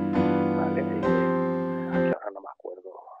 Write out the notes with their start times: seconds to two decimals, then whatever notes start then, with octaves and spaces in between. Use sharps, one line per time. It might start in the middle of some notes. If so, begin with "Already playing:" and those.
Already playing: G2 E3 B3 D4 F4
0.13 G2 E3 B3 D4 F4
1.03 F3 C4 G4 C5
1.93 F3 C4 G4 C5